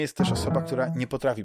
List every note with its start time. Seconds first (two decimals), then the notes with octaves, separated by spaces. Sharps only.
0.20 F#3
0.27 A#2
0.35 E2
0.43 G#2
0.50 E3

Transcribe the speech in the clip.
jest też osoba, która nie potrafi